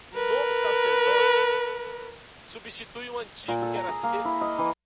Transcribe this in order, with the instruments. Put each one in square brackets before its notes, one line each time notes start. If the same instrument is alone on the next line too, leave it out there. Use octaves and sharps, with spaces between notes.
[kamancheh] A#4 B4
[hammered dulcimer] A#2
A4
A#5
G#4
A#3
E4
D#5
E3